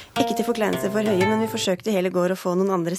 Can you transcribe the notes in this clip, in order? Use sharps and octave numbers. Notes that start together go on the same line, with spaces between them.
A#3
C3
A2
A4